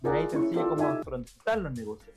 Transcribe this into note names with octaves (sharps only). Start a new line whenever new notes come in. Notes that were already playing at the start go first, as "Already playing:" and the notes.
F4 G#4 A#4 D5 F#5
C#4 E4 C#6
F4 G4 A4 D5
D#4 G4 A4 E5 G#5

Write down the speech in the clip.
Nadie te enseña cómo afrontar los negocios.